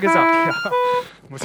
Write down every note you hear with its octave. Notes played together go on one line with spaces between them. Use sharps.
E4
F6
B4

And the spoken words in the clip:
gesagt, ja, muss